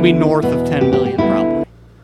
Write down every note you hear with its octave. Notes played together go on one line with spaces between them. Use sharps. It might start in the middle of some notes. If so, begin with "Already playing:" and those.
Already playing: D2 D3 B3 E4
E2 B2 B3
G4
G4
G4
D2 D3 G3 B3 E4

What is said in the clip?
be north of 10 million probably